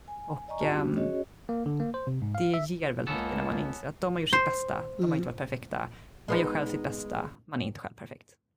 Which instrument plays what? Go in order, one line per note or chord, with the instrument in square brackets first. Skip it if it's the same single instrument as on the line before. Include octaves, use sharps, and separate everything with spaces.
[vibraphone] G#5
D5 D#5 G#5 A#5 C#6
F4 G4 A5
G3 B3 C#4 D4 F#4
C#4 F#4 G#4 C#5 D#5
[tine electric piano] A#3
D3
A#3
C5
C3
G#2
F5
E5
[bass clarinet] C#2 [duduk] A#3 [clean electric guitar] B3 C#4 A4
[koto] C5
[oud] G#3 B3 D#4